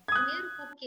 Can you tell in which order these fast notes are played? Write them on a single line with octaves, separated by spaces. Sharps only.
G#6 D#6 F#6